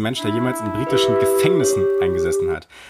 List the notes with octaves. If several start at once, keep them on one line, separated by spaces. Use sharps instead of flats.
D4 E4
G4 B4 E5 E6
D4 C#5